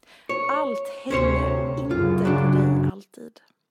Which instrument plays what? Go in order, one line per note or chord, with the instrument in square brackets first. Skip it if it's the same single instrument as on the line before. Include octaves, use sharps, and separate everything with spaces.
[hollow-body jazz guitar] C#5
[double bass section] D2 C3 [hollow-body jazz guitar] C#4 C5 C#5
[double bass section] F#2 C#3 [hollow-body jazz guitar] F4
[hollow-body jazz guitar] F#3 D4